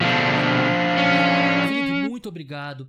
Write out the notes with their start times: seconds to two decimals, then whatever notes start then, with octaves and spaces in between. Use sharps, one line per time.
0.01 B2 D3 F3 D4
0.97 C#4